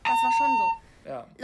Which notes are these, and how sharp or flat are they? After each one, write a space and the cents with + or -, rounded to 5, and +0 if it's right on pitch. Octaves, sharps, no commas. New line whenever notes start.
A#5 -40